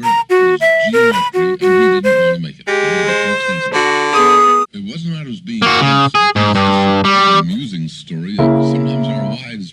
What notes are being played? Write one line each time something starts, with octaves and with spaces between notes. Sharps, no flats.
A#5
F#4
E5
A#4
B5
F#4
F#4
C5
G#3 G4
C5
D3 F#4
B3 G#4 D#6
A#3 F#4
C#3
G#4
G#2
G2
G3
C#3 A#3 E4